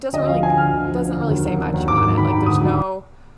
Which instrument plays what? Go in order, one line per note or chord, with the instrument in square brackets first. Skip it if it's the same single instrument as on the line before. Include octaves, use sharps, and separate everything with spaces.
[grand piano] D2 D#5
F3 F5
D3 G#5
D2 F6
D2
F3
D3
D2
D#2
F#3
D3
D#2
G#2 D6
F#3
D#3 B5
G#2
D2 D#6
F#3